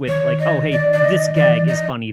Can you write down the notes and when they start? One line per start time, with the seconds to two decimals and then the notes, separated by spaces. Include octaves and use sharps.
0.08 D#3 C#5
0.40 D#5
0.71 D#3 D5
0.93 D5
1.04 D#5
1.36 E3 D5
1.68 D#5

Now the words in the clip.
with like, oh hey, this gag is funny